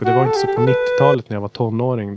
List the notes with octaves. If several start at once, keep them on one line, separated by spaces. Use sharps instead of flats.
F#4
A4
G4
G4
A4
B4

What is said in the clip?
Och det var inte så på 90-talet när jag var tonåring.